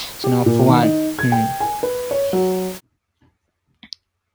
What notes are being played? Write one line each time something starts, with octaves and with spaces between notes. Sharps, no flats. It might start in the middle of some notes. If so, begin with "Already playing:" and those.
G4
A#2
D#3
D#4
G#6
G5
G#5
B4
C#5
F#3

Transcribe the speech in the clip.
その不安。うん。